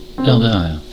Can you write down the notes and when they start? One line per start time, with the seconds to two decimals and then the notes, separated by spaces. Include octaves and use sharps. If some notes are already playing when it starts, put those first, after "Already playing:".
0.18 C4
0.27 A3